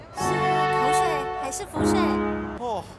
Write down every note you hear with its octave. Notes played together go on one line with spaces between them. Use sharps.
G1 F#4 A4 G#5
C#2 G#2 G#3